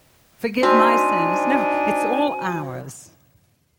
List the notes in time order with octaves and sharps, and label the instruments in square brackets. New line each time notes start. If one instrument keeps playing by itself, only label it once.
[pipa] C4 [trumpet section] D4 D#4 [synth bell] F#4 C5 [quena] G#5